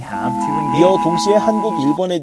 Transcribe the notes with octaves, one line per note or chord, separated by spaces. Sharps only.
G#3 B3 E4 F5 A5
G#5 B5
G#5 B5
A3 E4 G#5 B5